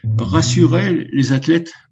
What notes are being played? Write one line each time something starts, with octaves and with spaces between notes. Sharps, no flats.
A2
A#2
F#2
A#2
B2